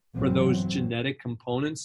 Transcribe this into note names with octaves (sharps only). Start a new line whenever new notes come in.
B1 G2 E3 F#3 C4